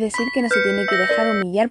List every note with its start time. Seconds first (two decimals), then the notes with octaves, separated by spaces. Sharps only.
0.14 B5 C#6 B6
0.51 B4 G6 C#7
0.88 E5 E6 A#6
1.09 A#4 D5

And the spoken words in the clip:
decir, que no se tiene que dejar humillar